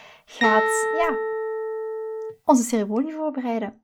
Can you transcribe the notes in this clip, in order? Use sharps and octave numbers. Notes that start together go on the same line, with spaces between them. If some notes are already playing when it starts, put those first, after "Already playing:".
A4 A#6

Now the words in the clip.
gaat, ja, onze ceremonie voorbereiden.